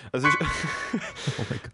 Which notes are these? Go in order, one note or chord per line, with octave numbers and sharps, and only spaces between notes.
C6 C#6 F#6 B6 C#7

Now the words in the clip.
Es ist... oh mein Gott.